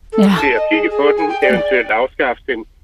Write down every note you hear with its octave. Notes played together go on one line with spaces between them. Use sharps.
A4
A5
D#5
G#4
G#4
G#5
G5
D5